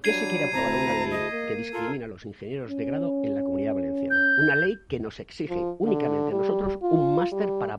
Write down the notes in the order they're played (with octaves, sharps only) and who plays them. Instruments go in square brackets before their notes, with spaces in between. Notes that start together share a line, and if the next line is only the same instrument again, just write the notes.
[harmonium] F#3 G3 [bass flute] D4 [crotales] G#6 C7 D#7
[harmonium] D2 E4 A5 [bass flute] C4 [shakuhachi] A#5
[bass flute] G#4 [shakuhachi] D#5
[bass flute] A#3
[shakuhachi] F4 [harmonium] A4 A#4
[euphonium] C#4
[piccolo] G6
[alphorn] F3
D3
G3
F4
G3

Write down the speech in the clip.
qué se quiere aprobar una ley que discrimina a los ingenieros de grado en la comunidad valenciana? Una ley que nos exige únicamente a nosotros un máster para